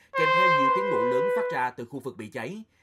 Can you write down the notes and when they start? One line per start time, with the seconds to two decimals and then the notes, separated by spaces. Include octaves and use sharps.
0.15 C5
0.65 B4